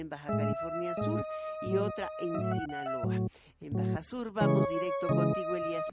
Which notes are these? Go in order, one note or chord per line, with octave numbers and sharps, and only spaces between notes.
A2 G#3 E5
A2 G#3 D#5
A2 F#3
A2 F#3 E5
F#5
F#5
E5
A2 F#3
A2 F#3
C#3 E3 G#3 C#5
C#3 E3 G#3 D#5